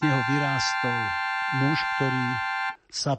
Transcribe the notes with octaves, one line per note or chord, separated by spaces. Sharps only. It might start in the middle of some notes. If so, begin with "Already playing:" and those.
G5 A5 C6 F6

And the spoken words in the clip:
neho vyrástol muž, ktorý sa